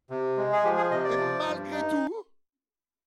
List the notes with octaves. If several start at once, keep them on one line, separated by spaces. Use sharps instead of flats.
C3
G#3
G#4
F3 G4
G#4
C3 D#5
D5
F3
G2
D#4